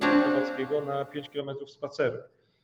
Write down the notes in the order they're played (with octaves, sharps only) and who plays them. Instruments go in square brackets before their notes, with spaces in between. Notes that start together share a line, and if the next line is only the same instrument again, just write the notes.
[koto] C4 D4 F#4 C#5 F5 F#5